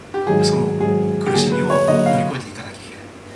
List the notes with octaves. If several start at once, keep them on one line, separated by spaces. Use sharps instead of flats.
G4
G#2 D#3 F#3 G#4
G#2 D#3 F#3 G#4
G4
D3 F#3 A#3 G#4
B4
C#5
D3 F#3 A#3 D#5
F5